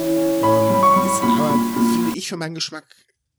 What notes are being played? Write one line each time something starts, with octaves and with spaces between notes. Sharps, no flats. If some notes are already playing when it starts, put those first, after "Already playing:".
Already playing: E3 C#4
C#4
C#4 B5
G3
C#6
G3
A#2 B5
A#2
A#2